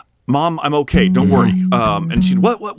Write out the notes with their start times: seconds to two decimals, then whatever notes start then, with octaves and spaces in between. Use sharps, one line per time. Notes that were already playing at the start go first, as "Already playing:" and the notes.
0.94 F#3
1.85 E3
2.17 F#3